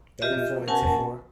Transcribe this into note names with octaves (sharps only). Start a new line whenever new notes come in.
F4 G4 D#5 E5
C#4 A#4 F#5 G#5 A5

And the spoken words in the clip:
34 and 10.